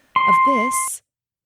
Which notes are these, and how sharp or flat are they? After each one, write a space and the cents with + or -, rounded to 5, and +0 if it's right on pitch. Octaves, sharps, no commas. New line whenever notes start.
C6 +5